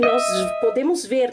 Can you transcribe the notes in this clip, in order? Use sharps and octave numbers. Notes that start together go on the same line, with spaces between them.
D#5 E5